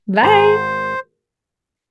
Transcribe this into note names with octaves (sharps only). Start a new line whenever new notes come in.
G#1 C5 A#5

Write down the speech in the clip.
Bye!